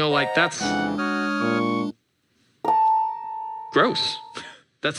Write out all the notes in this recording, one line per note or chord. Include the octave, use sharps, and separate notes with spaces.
C5 D#5 F#5 A#5
F2 C#3 E3 G#3 D4 F#5
F#4 C#5 D#6 F6
A#2 C#6
A#4 A5